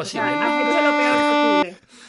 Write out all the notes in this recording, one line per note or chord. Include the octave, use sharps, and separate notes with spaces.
D4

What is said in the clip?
O sea, posible, ¿no? Has hecho lo peor posible.